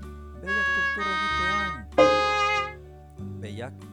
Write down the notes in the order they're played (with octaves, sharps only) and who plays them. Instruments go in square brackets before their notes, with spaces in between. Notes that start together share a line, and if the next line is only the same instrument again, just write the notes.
[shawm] C#5
D#4
[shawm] G#4 [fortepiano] C5